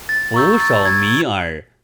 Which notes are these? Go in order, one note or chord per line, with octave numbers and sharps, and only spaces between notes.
A6
A#5 C#6 E6 G6
A6
G#6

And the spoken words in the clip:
俯首迷耳。